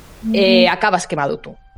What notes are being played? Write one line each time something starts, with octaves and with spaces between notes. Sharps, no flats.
A3
A#3